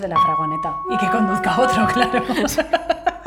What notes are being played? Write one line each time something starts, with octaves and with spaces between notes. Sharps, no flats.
C#6
F#4